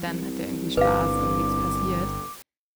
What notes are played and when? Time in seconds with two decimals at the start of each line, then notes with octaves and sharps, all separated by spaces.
0.06 C2
0.77 G1 B4 F5 D6